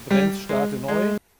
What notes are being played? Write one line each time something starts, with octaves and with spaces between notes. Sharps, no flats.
G3
G#3
G#3